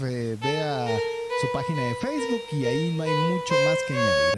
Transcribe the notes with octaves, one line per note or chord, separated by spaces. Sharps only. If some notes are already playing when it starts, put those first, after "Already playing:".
A4
A#4
B4
B4
A#4
A#4
B4
C5
C#5